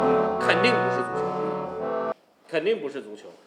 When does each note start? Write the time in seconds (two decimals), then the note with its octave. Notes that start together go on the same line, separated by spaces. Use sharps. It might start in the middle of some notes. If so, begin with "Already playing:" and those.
Already playing: F2 D3 F#3 A3 C4
0.39 B2 F#3 B3 F#4
1.09 F2 D3 F#3
1.78 C3 E3 A3 C4